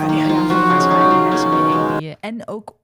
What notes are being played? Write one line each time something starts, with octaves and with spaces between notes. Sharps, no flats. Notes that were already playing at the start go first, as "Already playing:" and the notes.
Already playing: D#3 D#4
A#3
F3 F4
F3 F#4
C#3 D#4
C#4
F#3 D#4
F#4
C#3 F4
A#3 C#4
B2 D#4
G#3